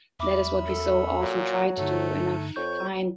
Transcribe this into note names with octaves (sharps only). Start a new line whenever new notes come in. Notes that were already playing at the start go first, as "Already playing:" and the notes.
E2 E5 B5 D6
F#2 A4
A#2 F#3
G2 D3 A3 D#4
F2 C#5 C#6 G6